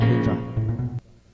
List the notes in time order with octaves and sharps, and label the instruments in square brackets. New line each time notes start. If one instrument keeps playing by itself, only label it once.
[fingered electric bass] A#2 [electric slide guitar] C#3 F3 A#3
[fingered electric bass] A2
A#2
B2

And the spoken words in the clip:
hư rồi.